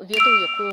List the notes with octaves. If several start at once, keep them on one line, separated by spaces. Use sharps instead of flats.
E6 D7 F7